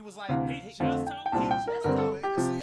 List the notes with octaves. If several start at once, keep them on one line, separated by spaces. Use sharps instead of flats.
D2 C3 E3 F5
F2 D3 F3 A3 C4 F5
G5
G5
C2 A#2 G3 C4 A5
G5
A#4
G2 D3 G3 C4 A#4
A4
G4
C3 F3